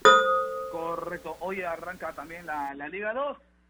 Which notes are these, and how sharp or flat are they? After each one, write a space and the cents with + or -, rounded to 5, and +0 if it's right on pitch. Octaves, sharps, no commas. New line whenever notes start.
A4 +25 C5 +0 D#6 +0